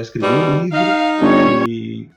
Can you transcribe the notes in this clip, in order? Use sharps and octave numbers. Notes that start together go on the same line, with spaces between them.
G#2 B2 G3
D#4 F5
G1 G3 C#4 C#5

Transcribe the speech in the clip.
escrevi um livro e